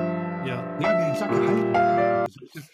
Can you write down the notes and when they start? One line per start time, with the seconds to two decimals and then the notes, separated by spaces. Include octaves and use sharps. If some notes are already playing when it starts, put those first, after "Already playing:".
Already playing: G2 F3 E5
0.84 E5
1.29 A#2 G3
1.74 F5
1.98 D5